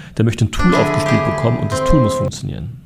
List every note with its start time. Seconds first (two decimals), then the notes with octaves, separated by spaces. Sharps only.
0.59 D4
0.72 D3 E4 G#4
1.06 G4 G#4
1.72 C4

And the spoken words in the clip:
Der möchte ein Tool aufgespielt bekommen und das Tool muss funktionieren.